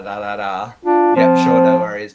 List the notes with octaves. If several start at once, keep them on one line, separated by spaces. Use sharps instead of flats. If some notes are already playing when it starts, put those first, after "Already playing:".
D4 F4
F3 C4